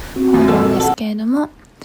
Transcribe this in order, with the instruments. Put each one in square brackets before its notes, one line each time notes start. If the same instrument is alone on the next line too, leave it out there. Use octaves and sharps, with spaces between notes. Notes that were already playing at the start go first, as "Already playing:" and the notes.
[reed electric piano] C4 F#4
[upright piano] F#2 A#2 E3
[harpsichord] F2 F#3 A3 [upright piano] E6
[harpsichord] A1 A4 [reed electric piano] F#5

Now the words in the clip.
方なんですけれども、